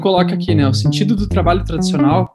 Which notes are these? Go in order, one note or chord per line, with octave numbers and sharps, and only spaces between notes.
F3
G#2
G#2
D3
G#1
F2
G#1
F#3
D4
A#2